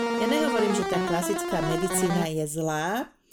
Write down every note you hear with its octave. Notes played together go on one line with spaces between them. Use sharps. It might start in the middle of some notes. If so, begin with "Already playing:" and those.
Already playing: A#3 A#4
A#4
A4
G#4
G4
F#3 F#4
F4
E4
F4
E4
F#4
F4
F#3 F#4
G3 G4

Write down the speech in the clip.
Ja nehovorím, že tá klasická medicína je zlá,